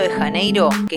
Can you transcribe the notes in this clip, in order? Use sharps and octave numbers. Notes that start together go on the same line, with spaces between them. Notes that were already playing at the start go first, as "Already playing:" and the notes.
Already playing: A4 A5
G#3
G#3